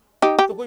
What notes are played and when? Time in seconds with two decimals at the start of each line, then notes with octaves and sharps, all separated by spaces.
0.22 D#4 G4
0.39 G4